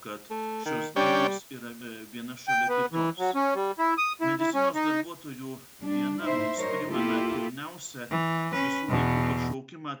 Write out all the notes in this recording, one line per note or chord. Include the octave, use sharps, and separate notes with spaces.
A3
D#3
G3 C#4 D4 G5
G5
B3
E3
F#3
C#4
G3
E4
D#6
E4
E4
C#4
D#4
G3 D4
D#4 E4 C5 E5
F#3 D#4 A#4 C5 C#5
A#3 E4 F4 G4 A4
E3
C#4 B4
E2 B2